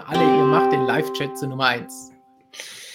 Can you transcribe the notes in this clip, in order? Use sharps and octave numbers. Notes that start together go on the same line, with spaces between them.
C4 G4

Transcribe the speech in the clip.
alle. Ihr macht den Live-Chat zu Nummer 1.